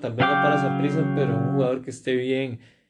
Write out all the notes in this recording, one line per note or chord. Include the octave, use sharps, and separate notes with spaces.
C#3 F#3 F5 G5 D6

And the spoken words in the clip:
tal vez no para esa prisa, pero un jugador que esté bien,